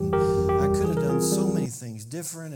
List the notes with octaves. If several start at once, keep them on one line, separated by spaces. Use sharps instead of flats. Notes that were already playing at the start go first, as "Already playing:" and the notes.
Already playing: F2 E3 G3 G4
G1 G4 A#4
F2
G4
G3
E3 G#4
A#4
C4 F4 G#4
G3